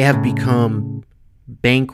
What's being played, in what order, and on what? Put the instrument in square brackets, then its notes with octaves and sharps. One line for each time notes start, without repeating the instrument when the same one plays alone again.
[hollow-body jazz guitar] A2 C#3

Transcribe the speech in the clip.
have become bank